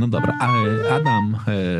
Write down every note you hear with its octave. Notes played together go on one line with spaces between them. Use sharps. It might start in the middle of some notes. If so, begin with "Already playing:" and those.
D4
C#6
A4
A#4
A#5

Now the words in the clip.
No dobra, a Adam e,